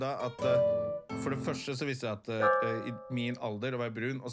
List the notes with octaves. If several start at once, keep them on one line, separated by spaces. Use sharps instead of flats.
A#4
F2 A2 D3 B4 D5
F2 A2 C3 A4
C5 C#5 D#5 G#5 D6 E6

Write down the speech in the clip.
da. at eh, For det første så visste jeg at uh, i min alder å være brun og